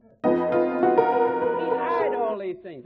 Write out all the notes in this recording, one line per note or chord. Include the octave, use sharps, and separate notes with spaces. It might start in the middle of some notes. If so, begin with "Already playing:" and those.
F2 F3 B3 D#4 D#5
F4
F#4
A#4
B4
B4
B4
A#4
G#4